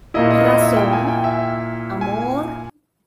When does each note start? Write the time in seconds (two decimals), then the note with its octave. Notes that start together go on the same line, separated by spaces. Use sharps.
0.14 A#2 A#3 E4 D#5
0.31 D#5
0.45 D#5
0.61 E5
0.77 G5
0.93 G#5
1.08 G5
1.24 E5
2.01 G#5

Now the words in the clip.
razón, amor,